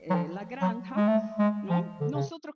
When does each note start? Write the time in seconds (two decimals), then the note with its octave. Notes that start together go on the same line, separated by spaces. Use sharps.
0.10 F#3
0.15 F3
0.61 F#3
0.96 G#3
1.08 A3
1.38 G#3
1.70 F3
2.00 D3
2.14 C#3